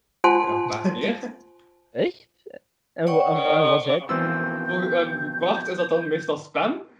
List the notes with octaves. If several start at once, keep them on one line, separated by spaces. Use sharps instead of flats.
F4 C5 F#5 G#5 A5 C6
C#5 D5 F#5 G5 C#6
F2 B2 D#3 E3 C4 E6 G6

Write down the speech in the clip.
Ja, een paar keer. Echt? En, wa- en, en wat zei Eh, Voor een kwart is dat dan meestal spam,